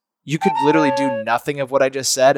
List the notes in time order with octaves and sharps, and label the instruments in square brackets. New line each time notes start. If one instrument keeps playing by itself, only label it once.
[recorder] G5 [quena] A5
[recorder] A#5
C#5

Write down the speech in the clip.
you could literally do nothing of what I just said.